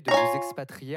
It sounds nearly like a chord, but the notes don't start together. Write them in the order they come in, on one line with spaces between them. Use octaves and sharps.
A#5 C#5 G#5 F4